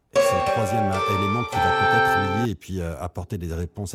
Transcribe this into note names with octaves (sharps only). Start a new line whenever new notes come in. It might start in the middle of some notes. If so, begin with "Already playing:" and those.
A#3 C4 C#5
G3
A4 A#4 D6
C3 A4 G5